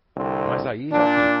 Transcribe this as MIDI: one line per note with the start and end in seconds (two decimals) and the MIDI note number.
0.16 0.63 36
0.16 0.63 50
0.16 0.63 60
0.91 1.38 46
0.91 1.38 62